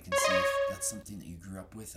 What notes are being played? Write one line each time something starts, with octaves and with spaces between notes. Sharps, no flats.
C#5
C6
D#5
C#5